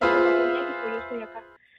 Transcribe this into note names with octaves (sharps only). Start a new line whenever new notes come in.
F4 G#4 B4 C5 E5 F5